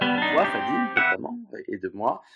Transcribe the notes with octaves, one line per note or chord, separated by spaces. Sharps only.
G3 B3
D4 D#4
C4 G4
B4 E5 F#5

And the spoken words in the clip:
de toi, Fadil, notamment, et de moi.